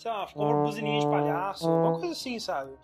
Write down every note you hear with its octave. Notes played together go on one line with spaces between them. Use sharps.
D3
D3
E3